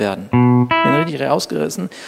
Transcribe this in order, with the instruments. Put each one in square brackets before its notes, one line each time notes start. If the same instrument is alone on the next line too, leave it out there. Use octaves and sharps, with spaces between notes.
[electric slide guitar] B2
E4